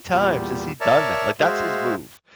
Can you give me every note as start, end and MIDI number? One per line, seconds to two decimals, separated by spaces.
0.12 0.71 40
0.12 0.71 46
0.12 0.71 55
0.81 1.31 70
0.81 1.31 73
0.81 1.31 74
0.81 1.31 76
0.81 1.31 81
0.81 1.31 82
1.40 1.95 56
1.40 1.95 66
1.40 1.95 68
1.40 1.95 72
1.40 1.95 76
1.40 1.95 77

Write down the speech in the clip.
times has he done that? Like that's his move.